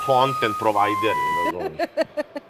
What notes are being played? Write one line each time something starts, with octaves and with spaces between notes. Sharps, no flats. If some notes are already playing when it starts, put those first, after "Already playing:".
Already playing: D#6
C6
B5